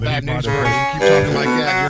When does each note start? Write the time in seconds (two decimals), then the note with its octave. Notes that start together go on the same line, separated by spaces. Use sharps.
0.46 C#3
0.65 C#4
1.00 G2
1.29 D2
1.45 B2
1.66 F#3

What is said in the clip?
bad news for you. You keep talking like that, you're